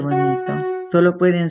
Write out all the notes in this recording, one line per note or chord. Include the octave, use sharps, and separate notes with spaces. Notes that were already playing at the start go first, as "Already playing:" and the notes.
F#4
F#4